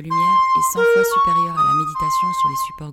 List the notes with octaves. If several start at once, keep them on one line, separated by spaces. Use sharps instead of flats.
C6
A#4
C#6
D#6
C6